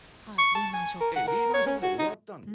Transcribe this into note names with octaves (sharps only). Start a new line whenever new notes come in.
C#6
A5
G#5
A#4
F#5
A#4
C#5
C#4
F#4
D#4